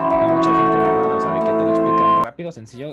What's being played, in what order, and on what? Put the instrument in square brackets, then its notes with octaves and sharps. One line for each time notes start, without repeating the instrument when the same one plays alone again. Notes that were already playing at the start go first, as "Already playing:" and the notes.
Already playing: [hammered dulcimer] F#2 E3 C4
D#4
F#4
A3
F#4
D#4
A3
E3
A3
C4
C5
C5